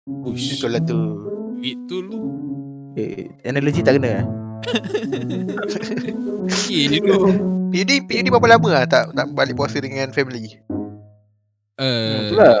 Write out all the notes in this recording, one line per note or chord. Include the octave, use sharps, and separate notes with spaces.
C#3
B2
C#3
C#3
E3
E3
G#3
A3
B3
A3
C#3
D3
C#3
D3
C#3
A2
C#3
A2
B2
A2
C#3
B2
F#3
G#3
G#3
A3
B3
A3
B3
G#3
F#3
G#3
B3
A3
G#3
G#3
F#3
G#3
F#3
F#3
A2
A2
E3
C#3
D3
C#3
B2
A2
G#2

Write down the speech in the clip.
ush, Itulah tu. itu lu. Eh, analogi tak kena eh? Okay tu. PUD, PUD berapa lama lah tak, tak balik puasa dengan family? Uh, itulah.